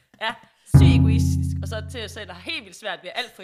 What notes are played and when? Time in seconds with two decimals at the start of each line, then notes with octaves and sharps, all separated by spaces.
0.74 F2 C#3